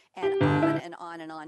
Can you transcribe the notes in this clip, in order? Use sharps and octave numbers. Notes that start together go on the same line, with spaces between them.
G4
G1
E4